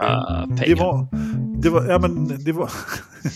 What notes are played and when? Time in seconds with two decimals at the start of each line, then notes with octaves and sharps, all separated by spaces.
0.08 B2 C4
0.29 E2 C4
0.50 B2
0.70 F2
0.91 C3
1.12 D2 A3
1.33 C3
1.54 C2
1.74 B2
1.95 E2 B3
2.16 D3 B3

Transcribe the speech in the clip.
bara Det pengar. var, det var, ja men det var,